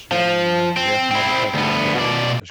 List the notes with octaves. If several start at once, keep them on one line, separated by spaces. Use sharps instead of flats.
F3
C4
C4 E4
D2 B3
B2 D5